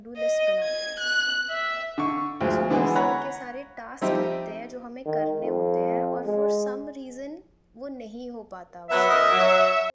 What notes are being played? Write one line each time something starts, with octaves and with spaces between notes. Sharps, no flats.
D#5
G#6
F#6
E5
D3 C#6
D2 F3 G#3
D3 E3 G#3 B3
C#5 F#5 A#5 B5
F3 G3 C4 D#4 G4 E5
D#3
F2
G#3
F#3 B3 E5
F#2 A#4 D#5
F#3